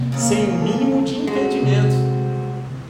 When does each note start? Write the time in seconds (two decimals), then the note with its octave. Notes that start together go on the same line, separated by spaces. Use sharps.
0.12 D#2 C#3 A#3
0.62 A4
1.27 G#3 C4 F#4